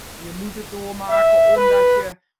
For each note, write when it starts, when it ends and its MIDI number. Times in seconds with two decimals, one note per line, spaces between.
1.10 1.54 76
1.56 1.98 71